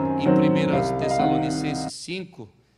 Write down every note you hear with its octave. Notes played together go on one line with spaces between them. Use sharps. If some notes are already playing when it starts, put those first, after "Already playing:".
Already playing: F#2 D#3 F#3 C4 G#5 A#5
D#3 F#3 C4
C2 F5
D#5
F5
C3 D#3 F#5